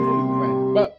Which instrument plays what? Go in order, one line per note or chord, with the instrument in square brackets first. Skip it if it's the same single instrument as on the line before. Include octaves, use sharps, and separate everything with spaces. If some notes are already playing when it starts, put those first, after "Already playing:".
Already playing: [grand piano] C3 G3 A#3 C6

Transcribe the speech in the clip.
fue bueno.